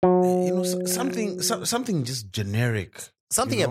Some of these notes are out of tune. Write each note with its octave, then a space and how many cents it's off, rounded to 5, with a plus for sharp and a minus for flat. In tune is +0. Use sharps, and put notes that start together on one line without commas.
F#3 -35